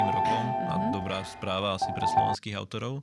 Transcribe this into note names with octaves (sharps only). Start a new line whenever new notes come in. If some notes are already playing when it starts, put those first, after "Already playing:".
Already playing: G5 A5
G5
A5
G5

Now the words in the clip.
rokom mm-hmm. a mhm. dobrá správa asi pre slovenských autorov.